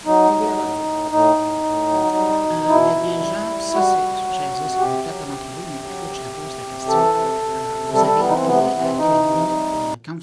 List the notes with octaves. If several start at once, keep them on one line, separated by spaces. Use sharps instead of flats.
F#3 D#4
F#3
A2
A2
A2 D#4
A2
A2
F#3
G3
B2
B2 E4
B2
G3
G3
G3 F#4
G3
F#3
C3
C3 G4
F#3
C3
C3
F#3
C3
C3
C3
E3 A4
C3
C3
C3
G3 A4
A4
E3 B3
D#4
C4
C3 B3
B3
E3
C4
E3 D#4
C3
G3
C3